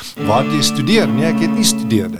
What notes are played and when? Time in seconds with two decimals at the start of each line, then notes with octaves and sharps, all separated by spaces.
0.16 D3 A3 D4
0.92 C#3 A3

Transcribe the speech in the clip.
Waar jy studeer? Nee, ek het nie studeer nie.